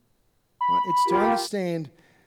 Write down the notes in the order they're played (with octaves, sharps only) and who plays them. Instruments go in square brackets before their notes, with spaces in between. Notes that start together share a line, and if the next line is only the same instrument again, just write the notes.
[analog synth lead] B5
[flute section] F4 G4 A#4